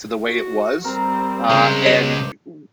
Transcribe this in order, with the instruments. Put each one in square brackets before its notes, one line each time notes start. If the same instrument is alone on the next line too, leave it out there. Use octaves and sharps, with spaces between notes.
[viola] F#4
[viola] G3 C4 [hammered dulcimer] A#4
[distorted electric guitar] C#3 G#3 [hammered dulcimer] C5
[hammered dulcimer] G2 D4 [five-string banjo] C#5 D#5